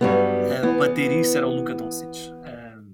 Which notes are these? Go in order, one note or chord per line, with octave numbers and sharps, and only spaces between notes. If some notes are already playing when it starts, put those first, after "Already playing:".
G2 F#3 G3 B3
E3 B3